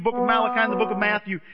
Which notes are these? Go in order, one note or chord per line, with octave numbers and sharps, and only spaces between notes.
B3
F#3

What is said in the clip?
book of Malachi and the book of Matthew.